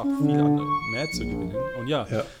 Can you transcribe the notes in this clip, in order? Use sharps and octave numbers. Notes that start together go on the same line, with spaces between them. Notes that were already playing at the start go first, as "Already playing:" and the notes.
C#4
D3
C#6
C#7
A#1
C5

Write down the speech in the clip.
auch viel mehr zu gewinnen. Und ja, ja.